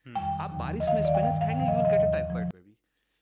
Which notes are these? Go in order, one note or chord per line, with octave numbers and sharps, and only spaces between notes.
F2 D#3 G3 G5
D#2 D3 F3
D#5
D#2 D#3 G3 F5
D5
G5
G2 D#3 G3 F5
F5
G5
D2 C3 F3
D#5
F5
D#5
D#2 D3 G3
C3 F3